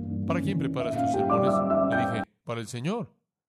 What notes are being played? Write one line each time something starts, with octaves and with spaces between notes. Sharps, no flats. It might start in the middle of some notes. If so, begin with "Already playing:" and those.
Already playing: G2 E3 A#3
G2
C#4
E3
C#4
A#2 E5
C#4 F5
C#4 G4 G5
G3 D5 D6
G3 E5 E6
C#4
E5 E6
C#4
G5 G6
C#4